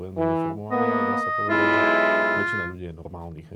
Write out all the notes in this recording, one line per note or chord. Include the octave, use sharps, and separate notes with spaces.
E3
A#3 B3 D#5
B1 G#3 E4 F4